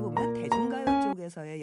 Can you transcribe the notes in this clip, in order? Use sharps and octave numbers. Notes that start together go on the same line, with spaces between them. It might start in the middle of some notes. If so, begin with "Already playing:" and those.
Already playing: A#2
A#3 A#5
A#3 A#5
C#4 G#5